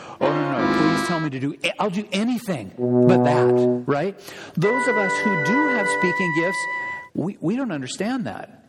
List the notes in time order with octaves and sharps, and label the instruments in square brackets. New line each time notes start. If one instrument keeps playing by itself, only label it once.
[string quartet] C4 C#4 D#4 [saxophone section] F4
[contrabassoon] G#1 [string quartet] D#2 E3 D6 [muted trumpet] E4
[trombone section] B2
[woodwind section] G2 D3 B4 [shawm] B5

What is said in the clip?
oh, no, no, please tell me to do, I'll do anything but that, right? Those of us who do have speaking gifts, we, we don't understand that.